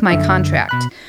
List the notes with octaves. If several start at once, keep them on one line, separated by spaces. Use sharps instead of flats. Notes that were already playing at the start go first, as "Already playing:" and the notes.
F#2 D3 E5
B2 B5 F#6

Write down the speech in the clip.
my contract.